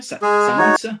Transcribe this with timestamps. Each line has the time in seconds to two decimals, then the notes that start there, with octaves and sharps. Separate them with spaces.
0.22 G#3 G#4
0.58 D#4 F#4 C#5